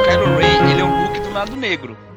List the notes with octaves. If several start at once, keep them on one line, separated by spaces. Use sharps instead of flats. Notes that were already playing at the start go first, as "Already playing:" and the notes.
Already playing: C5
F2
C#3 F3
D#2 G#4
C#3 F3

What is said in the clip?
O Kylo Ren, ele é o Luke do lado negro.